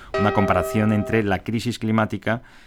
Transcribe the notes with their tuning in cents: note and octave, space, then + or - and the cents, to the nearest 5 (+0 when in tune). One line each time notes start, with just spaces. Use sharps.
G4 +0 D#5 +45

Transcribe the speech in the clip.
una comparación entre la crisis climática